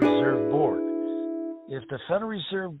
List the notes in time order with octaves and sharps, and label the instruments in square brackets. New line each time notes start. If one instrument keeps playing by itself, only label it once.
[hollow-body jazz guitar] D4 E4 F#4 G#4 B4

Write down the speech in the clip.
Reserve Board. If the Federal Reserve